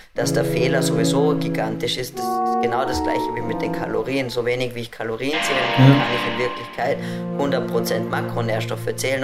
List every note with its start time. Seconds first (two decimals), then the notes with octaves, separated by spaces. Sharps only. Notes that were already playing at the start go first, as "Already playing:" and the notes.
0.17 C#3 E3
2.15 A#3 F4 F#4
2.84 D#4 F#4 A4 A#5
3.39 F#2 E3 F3
5.33 G2 A#2
6.79 A#2 F3